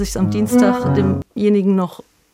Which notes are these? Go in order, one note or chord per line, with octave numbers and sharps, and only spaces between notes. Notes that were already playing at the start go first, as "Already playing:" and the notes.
G#2
B3
F#2 C#3